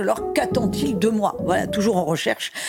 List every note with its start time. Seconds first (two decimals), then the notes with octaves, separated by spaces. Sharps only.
0.17 G#4
0.21 F#4
0.39 F#4
0.51 G#1 F#2 F3 G#3 G#4
0.69 G#4
0.82 A4
0.95 B4
1.33 B4
1.38 G#1 F#2 D3 F3 G#3 C#5
1.68 D5
1.97 F5